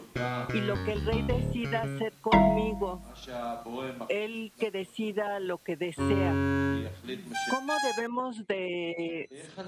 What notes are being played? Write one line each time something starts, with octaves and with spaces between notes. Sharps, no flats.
B2
B2
F#2
D2
C#2
D1
C#3
C#3
G#1 G3 E4 E5 F5 A#5
F#2 C#3
G5
G#5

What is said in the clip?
Y lo que el rey decida hacer conmigo, él que decida lo que desea. ¿Cómo debemos de